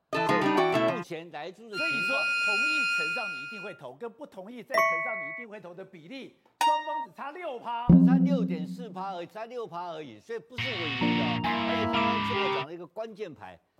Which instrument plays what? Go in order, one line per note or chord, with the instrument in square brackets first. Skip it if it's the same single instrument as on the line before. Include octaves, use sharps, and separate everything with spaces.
[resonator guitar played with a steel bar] E3 A4 D#5
F3 G#3 D#4
G3 D4 D#4
E3 F#4 D5 G5
B2 A3 E4
F3
[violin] F6 D#7
[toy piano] E5 C#6 [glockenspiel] B6 C#7
[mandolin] A#5
[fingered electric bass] F3 F#3 B3 C4
[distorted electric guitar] A#2 F#4
[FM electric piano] F3 A#3 D4 [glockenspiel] A#5 F7
[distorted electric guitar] G2 [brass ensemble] A#3 E4 [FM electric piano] G#5 C6
[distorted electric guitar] G#2 C#3 [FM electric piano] G#3 [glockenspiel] B5 D6 E7
[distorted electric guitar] C#3 [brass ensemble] G4 A#4